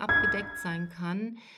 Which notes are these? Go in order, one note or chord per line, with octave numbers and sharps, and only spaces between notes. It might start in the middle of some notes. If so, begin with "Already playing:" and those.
G#6